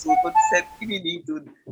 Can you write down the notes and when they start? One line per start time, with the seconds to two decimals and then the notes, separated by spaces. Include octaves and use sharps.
0.09 F#5
0.35 A5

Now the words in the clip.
suas, quando você é pequenininho tudo.